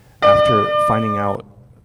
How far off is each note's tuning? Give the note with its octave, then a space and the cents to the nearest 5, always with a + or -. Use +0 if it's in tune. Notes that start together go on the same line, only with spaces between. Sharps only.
D5 +35